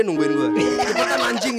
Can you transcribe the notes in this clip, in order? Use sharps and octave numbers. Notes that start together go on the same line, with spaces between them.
D#4 G#4
B3 G#4
F4 E5